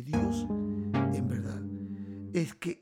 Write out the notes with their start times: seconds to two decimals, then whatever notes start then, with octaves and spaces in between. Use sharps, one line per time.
0.13 D2 G2 A#3 G#5
0.50 G#3
0.94 C3 A#3 C#4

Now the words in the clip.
Dios en verdad. Es que